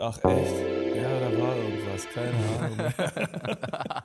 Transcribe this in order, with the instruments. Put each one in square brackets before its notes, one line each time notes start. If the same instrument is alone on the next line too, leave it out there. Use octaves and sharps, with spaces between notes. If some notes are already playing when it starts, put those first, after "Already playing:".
[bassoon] C2 [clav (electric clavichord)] F#2 [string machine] E4 F4 A4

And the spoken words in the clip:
Ach, echt? Ja, da war irgendwas. Keine Ahnung.